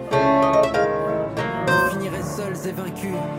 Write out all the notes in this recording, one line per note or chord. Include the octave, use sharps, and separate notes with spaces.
C#3 F3 A3 C#4
D#5
D#5
E5
D#3 G#3 F5
D3 F#3 A#3
C5